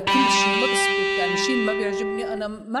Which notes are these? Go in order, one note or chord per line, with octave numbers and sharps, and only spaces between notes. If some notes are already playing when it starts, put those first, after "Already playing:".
G4 B5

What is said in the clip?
كل شيء ما بسكت يعني شيء ما بيعجبني أنا ما